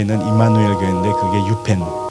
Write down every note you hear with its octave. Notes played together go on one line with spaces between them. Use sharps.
A#3 D#4 F#5
B4
G#4
F4
A#3 D#4
G#3 D#4 F#4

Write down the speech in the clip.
있는 임마누엘 교회인데 그게 유펜